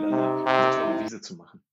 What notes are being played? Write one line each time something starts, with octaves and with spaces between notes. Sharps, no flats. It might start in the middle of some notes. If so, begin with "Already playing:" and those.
Already playing: D#4
C3
C3
E4